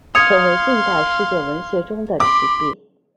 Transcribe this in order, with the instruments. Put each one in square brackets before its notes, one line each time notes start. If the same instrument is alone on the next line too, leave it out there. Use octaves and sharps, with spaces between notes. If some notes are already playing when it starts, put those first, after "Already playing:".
[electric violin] F5 C6 [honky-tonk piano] D#6 [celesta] G#6 C#7 F7
[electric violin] B5 C6 [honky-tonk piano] D6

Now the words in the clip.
成为近代视觉文学中的奇迹。